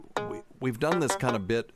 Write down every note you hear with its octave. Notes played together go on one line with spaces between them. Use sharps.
G#3
G3
G3
G#3